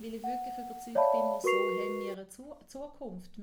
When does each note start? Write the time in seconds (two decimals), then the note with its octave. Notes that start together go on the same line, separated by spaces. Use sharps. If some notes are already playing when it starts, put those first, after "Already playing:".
0.24 F#5
0.95 C#5 D5 E5 F5 A5 B5
1.44 F#4 A#4 B4 C#6 C7 F7